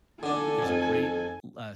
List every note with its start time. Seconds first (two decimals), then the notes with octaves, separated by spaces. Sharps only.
0.23 D3 D4 A4 G#5
0.62 F2